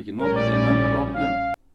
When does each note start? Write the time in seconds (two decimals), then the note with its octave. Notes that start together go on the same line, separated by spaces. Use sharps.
0.20 A#1 A2 G3 C#4 A#4
0.36 D5
0.51 D5
1.14 F5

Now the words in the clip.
ekki nota neina önnur orðum